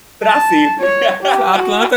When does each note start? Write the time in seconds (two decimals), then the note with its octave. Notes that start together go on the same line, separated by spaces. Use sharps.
0.23 A5
0.80 C#5
1.22 G4
1.57 F#4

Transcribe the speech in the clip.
pra sempre. Atlanta